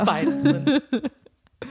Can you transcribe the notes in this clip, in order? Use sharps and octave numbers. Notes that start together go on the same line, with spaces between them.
G#3
C#4
C#3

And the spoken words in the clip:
uns beiden sind.